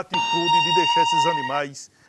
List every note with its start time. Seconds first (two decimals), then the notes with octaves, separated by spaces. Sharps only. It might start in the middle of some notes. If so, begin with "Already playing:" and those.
0.14 A#5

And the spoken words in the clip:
atitude de deixar esses animais